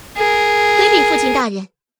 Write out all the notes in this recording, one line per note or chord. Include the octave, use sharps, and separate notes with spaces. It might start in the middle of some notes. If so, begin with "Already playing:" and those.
G#4 A#4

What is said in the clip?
：“回禀父亲大人，